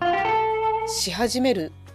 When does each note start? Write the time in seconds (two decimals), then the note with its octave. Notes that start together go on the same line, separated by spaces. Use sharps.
0.02 F4
0.13 G4
0.25 A4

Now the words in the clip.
し始める